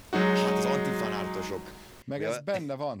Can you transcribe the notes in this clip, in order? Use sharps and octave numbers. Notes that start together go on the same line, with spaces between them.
F#3 G#3 D#4 F#4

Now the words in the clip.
hát az antifanártosok. Meg ez benne van.